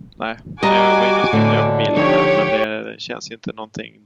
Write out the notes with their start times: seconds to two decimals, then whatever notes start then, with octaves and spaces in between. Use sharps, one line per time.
0.63 G3 F#4 G4 D#5 G#5 A#5 D6
1.33 A2 D3 D4
1.96 D3 F3 D#4 G4 C#5